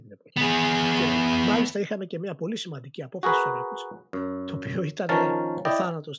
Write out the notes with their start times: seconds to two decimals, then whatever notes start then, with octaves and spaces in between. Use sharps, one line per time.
0.37 B3 G#4
3.23 F#4 G#4 A#4 B4
4.13 F#2
5.09 D#3 F3 C#4 A#4 F5 A5
5.65 E4 D5 D#5 G5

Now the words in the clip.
την εποχή. Και μάλιστα είχαμε και μια πολύ σημαντική απόφαση του Σαγακούτσι, το οποίο ήταν ο θάνατος